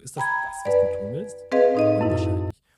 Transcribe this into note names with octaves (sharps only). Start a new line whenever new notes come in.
G5 A#5 B5 G#6
F2 B4 D5
C4 G#4 B4 D#5 F5
A2 D#4 D#5
F#2 E4